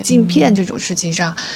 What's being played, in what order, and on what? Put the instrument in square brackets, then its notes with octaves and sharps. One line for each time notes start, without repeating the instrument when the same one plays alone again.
[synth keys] F3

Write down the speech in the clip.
镜片这种事情上，